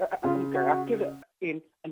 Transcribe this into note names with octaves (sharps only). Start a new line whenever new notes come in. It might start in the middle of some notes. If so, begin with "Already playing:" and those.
C#3 F4
F#4